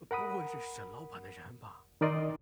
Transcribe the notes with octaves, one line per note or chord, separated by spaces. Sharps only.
A#4 F#5 B5 D#6
D#3 D#4 A#4 D5 D#5 C6